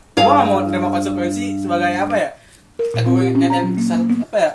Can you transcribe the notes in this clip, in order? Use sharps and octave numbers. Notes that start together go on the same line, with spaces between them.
G2 G#4 F5
A#4
A#2
C4
G4
C#4
A#5
F#3
A#3
A#3
B3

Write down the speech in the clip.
Gue gak mau nerima konsekuensi sebagai apa ya? Aku nyatain ke apa ya?